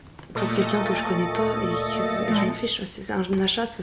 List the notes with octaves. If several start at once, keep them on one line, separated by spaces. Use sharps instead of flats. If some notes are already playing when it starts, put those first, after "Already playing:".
A#2 A3 A4 D#5 A6 C#7